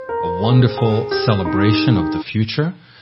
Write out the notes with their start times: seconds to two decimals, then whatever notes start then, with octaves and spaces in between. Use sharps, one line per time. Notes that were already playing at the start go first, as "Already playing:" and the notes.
Already playing: C5
0.09 A#4
0.44 G#4
0.77 G#4
1.11 G4
1.45 D#4